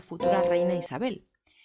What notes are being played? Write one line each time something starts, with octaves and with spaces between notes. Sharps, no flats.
F3 C4 B4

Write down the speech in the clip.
futura reina Isabel.